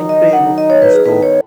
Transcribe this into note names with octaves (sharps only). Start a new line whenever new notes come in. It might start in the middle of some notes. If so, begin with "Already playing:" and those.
Already playing: D#3 F#3 D#4
D#5
F#5
D#5
C#5
B4
G#4
D#3 B3 D#4 B4
C#5